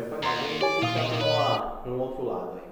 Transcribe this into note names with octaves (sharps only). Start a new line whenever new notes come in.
D#2 A#5 C6
G4 C#5 D5 G#5
A#2 F4 F5 D#6
C3
B4 C#5 D#5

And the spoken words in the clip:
Eu falei, não, vou, vou puxar para um outro lado aí.